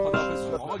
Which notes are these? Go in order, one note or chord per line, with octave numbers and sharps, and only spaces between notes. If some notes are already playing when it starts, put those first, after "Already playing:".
Already playing: G3
C4 F5